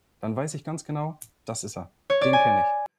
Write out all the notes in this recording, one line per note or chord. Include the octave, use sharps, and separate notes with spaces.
C#5
D5
G#5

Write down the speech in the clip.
Dann weiß ich ganz genau, das ist er. Den kenne ich.